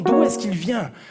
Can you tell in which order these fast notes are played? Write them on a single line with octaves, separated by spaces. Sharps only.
F#4 A#3 C#5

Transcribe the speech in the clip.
D'où est-ce qu'il vient?